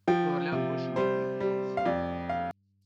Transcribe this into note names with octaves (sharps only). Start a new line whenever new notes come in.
F3 G5
C3
G3 C5
G3
F5
F2 D5
F5